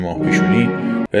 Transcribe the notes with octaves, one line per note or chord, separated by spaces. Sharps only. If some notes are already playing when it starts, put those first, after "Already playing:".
D#3
F#3 G#3 C#4 F#4 A#4
A#2 A#3 C#4